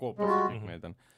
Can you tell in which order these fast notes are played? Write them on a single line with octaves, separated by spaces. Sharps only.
G#3 G3 F4 F#4